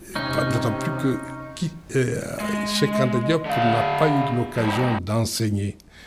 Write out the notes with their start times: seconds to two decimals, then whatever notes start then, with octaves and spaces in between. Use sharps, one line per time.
0.15 C3 C#4 D#4
2.40 G#3
3.46 D3 F5
4.57 F3 G3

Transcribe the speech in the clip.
d'autant plus que qui, euh, Cheikh Diop n'a pas eu l'occasion d'enseigner.